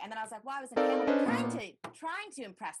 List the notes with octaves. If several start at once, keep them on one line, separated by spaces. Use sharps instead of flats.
C4 D#4 A4 A#4 D5 F5
C#4 D4 B4 C5 D#5
A#2 A#3 B3